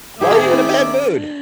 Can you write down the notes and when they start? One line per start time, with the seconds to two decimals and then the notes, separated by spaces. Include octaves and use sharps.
0.21 D#3 G4 G#4 C#5 E5 D6
0.53 C4